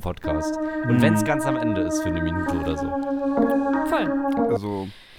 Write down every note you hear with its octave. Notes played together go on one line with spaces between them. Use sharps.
D#4
D#4
C#4
A#3
C#4
D#4
C#4
A#3